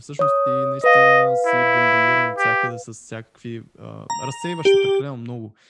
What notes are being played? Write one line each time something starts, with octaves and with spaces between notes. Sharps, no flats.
C#5 D#6
B4 D#5 F5
E4
G4
A#5
G4